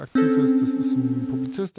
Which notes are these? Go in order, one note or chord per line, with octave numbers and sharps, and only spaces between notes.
C4 C#4 A4